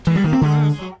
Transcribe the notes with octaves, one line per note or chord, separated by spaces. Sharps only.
E3
G3
D#3
C4
D3